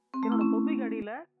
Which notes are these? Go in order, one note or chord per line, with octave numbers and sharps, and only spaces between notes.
C4
A3
E4
C#4